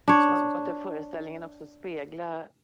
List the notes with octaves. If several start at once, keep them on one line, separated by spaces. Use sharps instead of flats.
D4 C#5